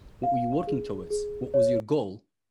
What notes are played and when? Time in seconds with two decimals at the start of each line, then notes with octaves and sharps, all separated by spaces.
0.23 F5
0.67 G#4
1.10 G#4
1.54 C#5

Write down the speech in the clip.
What were you working towards? What was your goal